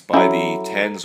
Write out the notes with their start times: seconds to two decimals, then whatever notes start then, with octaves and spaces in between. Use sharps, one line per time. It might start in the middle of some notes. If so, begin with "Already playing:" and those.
0.14 F#3 C#4 E4 A4 A#5